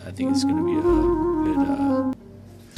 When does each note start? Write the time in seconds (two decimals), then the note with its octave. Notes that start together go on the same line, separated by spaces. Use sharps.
0.18 C4
0.29 C#4
0.41 C#4
0.53 D#4
0.62 F4
0.73 D#4
0.83 F4
0.94 D#4
1.04 F4
1.14 D#4
1.24 F4
1.34 D#4
1.55 C#4
1.67 C#4
1.77 C#4
1.90 C4